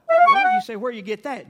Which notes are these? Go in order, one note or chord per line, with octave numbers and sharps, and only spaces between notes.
E5
F5
C#6
G5
F#5